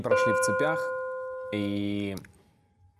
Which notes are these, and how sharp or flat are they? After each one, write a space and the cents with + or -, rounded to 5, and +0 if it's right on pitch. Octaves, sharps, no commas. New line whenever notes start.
C5 -25